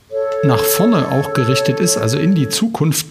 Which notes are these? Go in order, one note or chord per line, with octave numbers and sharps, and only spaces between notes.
A4 C#5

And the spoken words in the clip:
nach vorne auch gerichtet ist, also in die Zukunft,